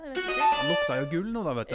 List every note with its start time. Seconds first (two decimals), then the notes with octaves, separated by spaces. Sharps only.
0.17 F#4
0.29 D#5
0.41 A5
0.53 D5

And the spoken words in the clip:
Jeg vet ikke. Han lukta jo gull nå, da, vet du.